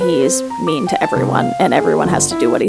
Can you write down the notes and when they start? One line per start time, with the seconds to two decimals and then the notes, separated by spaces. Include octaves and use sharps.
0.01 B4
0.22 C4
0.50 A#5
0.67 D6
0.87 G5
1.03 A5
1.16 C3
1.41 F5
1.61 F6
1.80 G#4
2.05 G1
2.31 E4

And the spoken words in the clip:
he's mean to everyone and everyone has to do what he